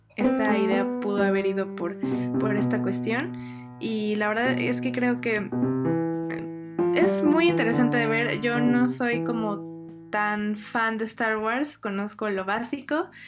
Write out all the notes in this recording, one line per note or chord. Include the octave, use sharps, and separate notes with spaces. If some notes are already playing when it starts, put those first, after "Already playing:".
B3
C4
A3
B3
G3
C3
B2
C3
B2
B2
B2
C3
E3
F3
G3
F3
E3
D3
D3
C3
E3